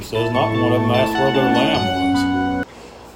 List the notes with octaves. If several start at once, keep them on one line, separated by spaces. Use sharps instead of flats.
E4 A5
A2 C#6
A3 A5
A3
E4 A5
E4 F#5
C#4 A5
C#4 F#5
F#2 F#5
F#2
B3
F#2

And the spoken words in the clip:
says, not one of them asked where their lamb was.